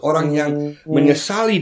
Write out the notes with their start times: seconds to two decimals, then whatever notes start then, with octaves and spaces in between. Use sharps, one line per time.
0.18 D3
0.89 D#3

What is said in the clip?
orang yang menyesali